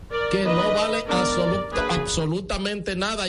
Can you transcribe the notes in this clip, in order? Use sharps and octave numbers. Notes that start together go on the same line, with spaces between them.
A#4 D5
D#3 A#3 D4 B4 D#5
D#3 G#3 B3 D4 A#4 D5
F#3 A#3 D4 G#4 B4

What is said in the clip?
que no vale absoluta- absolutamente nada.